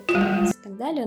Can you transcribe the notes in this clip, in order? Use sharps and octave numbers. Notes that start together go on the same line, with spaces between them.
F4
G3
G#3